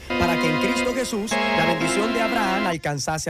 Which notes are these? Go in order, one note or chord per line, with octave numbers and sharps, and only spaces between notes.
B3 F4 C5 D#5
G#3 A#3 C5 C#5 E5 G#5
C4 E4 F4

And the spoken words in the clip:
para que en Cristo Jesús la bendición de Abraham alcanzase